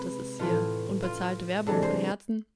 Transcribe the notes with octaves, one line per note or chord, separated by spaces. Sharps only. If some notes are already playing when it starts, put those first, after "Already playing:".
Already playing: C3 G#3 B4
A2 E3 A3 F4
F4
C3 E3 G#3 D4 A4
C5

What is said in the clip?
Das ist hier unbezahlte Werbung von Herzen.